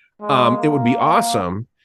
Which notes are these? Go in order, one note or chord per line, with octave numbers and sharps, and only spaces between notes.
G#3
A#3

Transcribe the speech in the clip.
um it would be awesome